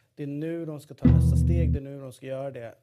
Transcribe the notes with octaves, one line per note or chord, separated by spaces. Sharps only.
D#2 B2 E3 B3